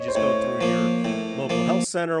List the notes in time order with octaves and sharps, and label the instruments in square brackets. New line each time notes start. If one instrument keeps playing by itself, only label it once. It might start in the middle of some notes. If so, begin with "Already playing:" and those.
Already playing: [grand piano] C#5 D#5
C5
[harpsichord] A2 [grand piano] C#5
[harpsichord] F3 A#3
A2
F3 A#3